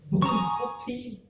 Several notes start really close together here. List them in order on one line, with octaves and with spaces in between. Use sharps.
C#6 A#5 D#6 G#5